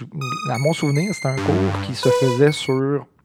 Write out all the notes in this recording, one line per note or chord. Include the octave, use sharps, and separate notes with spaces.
D#6
C#7
C7
G2
B4
C#7